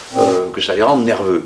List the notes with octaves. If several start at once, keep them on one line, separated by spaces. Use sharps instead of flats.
A#2 C4 C#4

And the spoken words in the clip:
euh, que ça les rend nerveux.